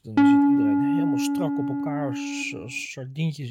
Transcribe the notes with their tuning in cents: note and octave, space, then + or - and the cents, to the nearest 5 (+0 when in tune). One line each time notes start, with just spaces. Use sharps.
C#4 +40